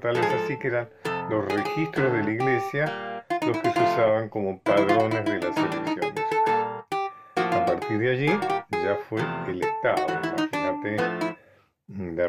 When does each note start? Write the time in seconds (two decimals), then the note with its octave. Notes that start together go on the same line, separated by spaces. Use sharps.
0.14 G#2 F3 G#3 A4
0.22 G#4
0.30 A4
1.05 F2 C3 A4
1.50 G#4
1.57 G4
1.65 G#4
1.96 F#2 D3 F#3 A3
2.40 G4
2.86 A#2 G3 A#3
3.30 F4
3.42 D#4
3.54 E4
3.64 F4
3.76 C3 F3 A3 F4
4.66 E2 C#3 F#3 E4
4.77 E4
4.89 F4
5.00 F#4
5.11 E4
5.26 E4
5.42 D4
5.56 A2 E3 G3 D#4
5.72 D4
5.87 D#4
6.02 G#4
6.17 A4
6.31 A4
6.46 A#2 G3 A#3 A4
6.92 G4
7.37 A2 F3 A#3 F#4
7.52 F4
7.67 F#4
7.82 G#4
8.27 A#2 G3 A#3 G#4
8.42 F#4
8.50 G4
8.73 G#4
9.17 E2 C3 F3 A3
9.62 A4
9.97 F#4
10.08 G#2 E3 A3 F#4
10.23 E4
10.38 D#4
10.53 D4
10.98 A2 F3 A3 B3
11.21 E4